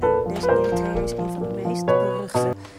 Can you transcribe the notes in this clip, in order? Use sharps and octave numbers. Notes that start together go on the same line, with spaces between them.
A#2 A4 B4
F3
B4
A#2 A#4 C5
F3
A#2
F3
A#2
F3
B2 B4 C#5
B2